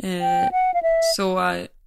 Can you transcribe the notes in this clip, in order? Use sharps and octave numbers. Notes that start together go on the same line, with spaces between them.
G5
F#5
F5
E5